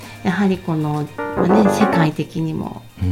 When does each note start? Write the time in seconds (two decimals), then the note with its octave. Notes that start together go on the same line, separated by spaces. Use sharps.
1.18 D4 A#4
1.37 C#2 G#2 B2 G3 G#3
1.49 F2 A2 F#3 G3 B3
1.65 G1 G2 D4 G#4 D5 A5
1.81 C4 C#4 F#4 G4 D5 F#5
1.92 A#2 C#4 A4 A#5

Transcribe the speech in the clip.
やはりこのまあね、世界的にも